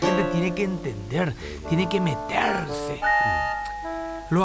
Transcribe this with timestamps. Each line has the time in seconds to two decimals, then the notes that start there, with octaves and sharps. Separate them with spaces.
0.02 F3 D4 C#5 E5
1.64 A3 D4
2.41 G4 A#4 F#6
2.67 D3
3.02 D#5 G#5 A5 F6 F#6 A#6
3.84 E4